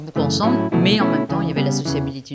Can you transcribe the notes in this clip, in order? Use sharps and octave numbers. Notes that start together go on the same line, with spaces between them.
F#2 C#3 E3 A3
A2 F#3 A3 C#4 E4
C#2 B2 F#3 A3 E4
B2 A3 C#4 E4
C#2 C#3 E3
C#3 G3 B3
E2 C#3 E3